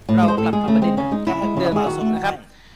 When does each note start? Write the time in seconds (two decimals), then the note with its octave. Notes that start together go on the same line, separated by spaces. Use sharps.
0.09 A2
0.23 G#3
0.28 C5
0.37 A2 A4
0.53 G#3 G#4
0.68 C#3 A3
0.82 G#3 C4
0.97 C#3 C#4
1.11 G#3 D#4
1.27 C#3 E4
1.42 G#3
1.57 C#3
1.72 G#3 G#4
1.86 D#3 F#4
2.01 A3
2.16 D#3